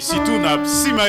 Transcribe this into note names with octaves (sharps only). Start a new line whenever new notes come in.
E4
D4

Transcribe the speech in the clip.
si tout n'a si